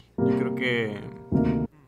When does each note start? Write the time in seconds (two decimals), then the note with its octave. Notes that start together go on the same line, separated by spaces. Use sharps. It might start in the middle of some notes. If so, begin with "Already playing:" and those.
0.18 C3 G3 A#3
1.32 D2 C3 D#3 A#3 D#4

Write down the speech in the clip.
Yo creo que